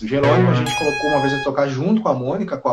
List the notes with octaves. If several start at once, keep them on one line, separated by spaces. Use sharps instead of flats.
B2
G#5